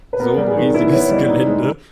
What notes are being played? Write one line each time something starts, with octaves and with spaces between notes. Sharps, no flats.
B4
B3 A#4
G3 A#4
G#4
D#3 A#4
E4 B4
B3 C#5
G3 D#5
D#4
G#3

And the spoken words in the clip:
so riesiges Gelände.